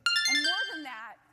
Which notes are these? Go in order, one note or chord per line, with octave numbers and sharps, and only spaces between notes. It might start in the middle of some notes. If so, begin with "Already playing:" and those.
F6
A6
C7
A6
G6